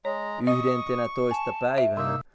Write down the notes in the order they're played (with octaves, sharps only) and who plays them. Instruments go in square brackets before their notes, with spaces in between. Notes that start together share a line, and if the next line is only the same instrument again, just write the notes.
[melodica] G#3 A#5 [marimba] C#5
[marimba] D#5 [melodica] C#6 [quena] D#6
[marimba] G#5 [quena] A5
[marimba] E5
[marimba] C3 [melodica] A#3 D#4 [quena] E6